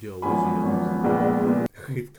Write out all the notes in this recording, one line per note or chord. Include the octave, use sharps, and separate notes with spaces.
G#1 F#2 F3 B3 G#5 B5
G#1 F#2 F3 B3
A#1 A#2 G#3 B3
A#2 G#3 B3